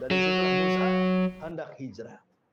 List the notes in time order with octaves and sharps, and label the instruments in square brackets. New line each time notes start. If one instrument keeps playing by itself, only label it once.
[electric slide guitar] F#3